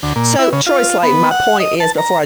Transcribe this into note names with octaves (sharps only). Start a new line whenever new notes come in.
D2
A#2
E4
C#3
F4
B3
F#5
D#5
A5
A#5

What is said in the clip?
So, Troy Slaten, my point is, before I